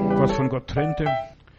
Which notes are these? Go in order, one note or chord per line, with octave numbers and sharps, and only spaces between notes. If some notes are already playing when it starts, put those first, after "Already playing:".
Already playing: E2 C#3 G3
G4 B4
A4 C#5
D5 F#5
E5 G5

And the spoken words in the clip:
was von Gott trennte.